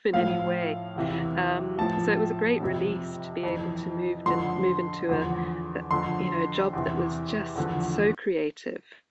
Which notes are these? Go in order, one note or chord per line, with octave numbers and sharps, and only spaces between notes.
A2 F3 F5
E2 C3 E3
A2 F3 A5
F2 C3 F3
F2 E3
F2 D3 F3 C6
E2 D3 F3
F2 D3 F3 C6
E2 C3 E3
E2 D3 F3